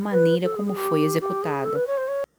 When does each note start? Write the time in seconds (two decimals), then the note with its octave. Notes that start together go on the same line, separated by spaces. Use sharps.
0.11 B4
0.43 A4
0.55 G#4
0.66 G#4
0.76 G4
1.21 G4
1.42 G#4
1.64 A4
1.75 B4
1.86 C#5
1.97 C5
2.07 C#5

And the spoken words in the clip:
maneira como foi executada.